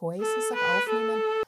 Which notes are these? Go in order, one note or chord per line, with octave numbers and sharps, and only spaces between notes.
A4
B4
A4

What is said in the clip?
Heu ist es auch aufnehmen,